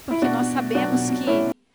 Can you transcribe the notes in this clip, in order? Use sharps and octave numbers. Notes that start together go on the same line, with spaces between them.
E4
B2 D4 F#4
B2
A3
F#3 D4 F#4
B2
B2
A3 C#4 E4